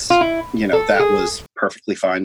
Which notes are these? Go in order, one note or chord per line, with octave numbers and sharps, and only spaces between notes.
F4
E4
A4
G#4